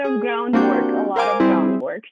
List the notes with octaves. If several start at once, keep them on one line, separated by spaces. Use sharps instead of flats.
G#4
A#3 C4 D4 F#4 G4 G6
A#4 C5 F5 G#5 D6
G3 C4 E4 G#4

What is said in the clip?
of groundwork, a lot of groundwork.